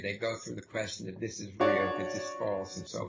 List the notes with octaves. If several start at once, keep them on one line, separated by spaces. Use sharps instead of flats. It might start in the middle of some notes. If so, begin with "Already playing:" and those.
D4 F#4 C#5 D5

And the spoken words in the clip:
They go through the question if this is real, if this is false, and so